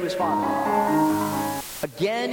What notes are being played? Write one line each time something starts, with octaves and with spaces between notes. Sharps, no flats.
G#2 A#5
C#4 B5
G#3 A5
D#3 A#5
G#2
B5
C#4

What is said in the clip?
his Father. Again